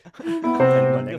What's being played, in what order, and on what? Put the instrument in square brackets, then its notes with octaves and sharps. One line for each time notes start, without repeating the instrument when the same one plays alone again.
[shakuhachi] E4
[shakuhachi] B3 [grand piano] E4
[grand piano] C3 C4 C5